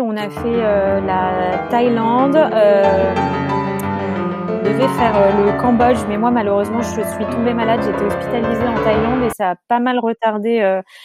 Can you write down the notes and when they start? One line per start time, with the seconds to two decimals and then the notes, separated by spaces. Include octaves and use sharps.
0.20 D3
0.37 D#2
0.53 F#3
0.70 D#2
0.87 G2
1.03 D#3
1.20 G#3
1.36 D#3
1.52 E3 F5 G5
1.69 G#3
1.86 C#3
2.01 G#3
2.19 F3
2.35 A3
2.50 A3
2.67 A3
2.84 F2 G5 A5
3.00 A#3
3.16 C#3 G5 A5
3.33 C#3
3.49 G3 A5 B5
3.66 G3
3.83 G2
3.99 G3
4.16 F3
4.31 F3
4.48 A3
4.65 C#3
4.81 F#3 A#5 C6
4.97 D2 A5 B5
5.14 F#3 G#5 A#5
5.30 D3 G5 A5
5.47 C#3 D5 E5
5.64 D#2
5.80 D#2 C#5 D#5
5.96 D#2
6.13 F3
6.30 G#2
6.46 G#2
6.63 G#2
6.73 F5
6.78 F2 D5 E5
6.95 F2
7.01 D5 E5
7.12 F2
7.22 C#5 D#5
7.28 C3
7.44 F3 A#4 C5
7.61 C#3 B4 C#5
7.77 C#2 C5 D5
7.93 F3 B4 C#5
8.10 C#2 C5 D5
8.26 G#3
8.43 C#2 C5 D5
8.60 C#2
8.76 D3 B4 C#5
8.93 D#2